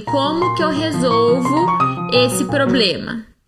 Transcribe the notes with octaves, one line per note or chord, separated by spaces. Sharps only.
A#2 A#5
F#3
A#2 C6
F#3
A2
F3
A2 C#6
F3
C3 C6
A#5
F3
C#6
C3 D#6
F3
A#2
F#3
A#2
F#3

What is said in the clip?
Como que eu resolvo esse problema?